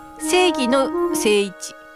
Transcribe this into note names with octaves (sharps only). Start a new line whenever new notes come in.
D#4
F4
D#4